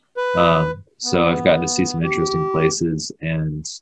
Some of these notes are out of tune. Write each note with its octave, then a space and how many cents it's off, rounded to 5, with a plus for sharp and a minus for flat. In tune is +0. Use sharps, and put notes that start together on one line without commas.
B4 +10
B3 -5
G4 -30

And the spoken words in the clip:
Um, so I've gotten to see some interesting places, and